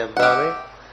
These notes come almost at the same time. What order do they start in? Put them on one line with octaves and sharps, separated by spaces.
F#5 E5 G4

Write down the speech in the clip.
చెప్దామని.